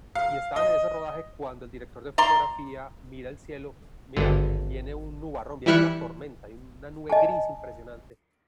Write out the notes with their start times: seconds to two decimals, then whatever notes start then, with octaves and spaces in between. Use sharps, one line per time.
0.15 F5
0.56 D#5
2.18 D5 A#5 C6
4.17 G#1 G2 D3
5.66 E3 G3 E4 F6 F#6 C#7
7.10 D#5 G#5 A5